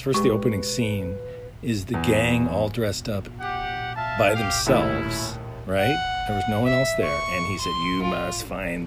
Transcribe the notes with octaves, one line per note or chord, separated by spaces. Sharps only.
G#3 G4 B4 C#6
E2
G4 F#5
E5 F5 A5
G4 F5
D#2 A2 C#4 E4
F#5
F#5
E5
C#6
C6
F4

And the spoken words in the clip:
First, the opening scene is the gang all dressed up by themselves, right? There was no one else there, and he said, "You must find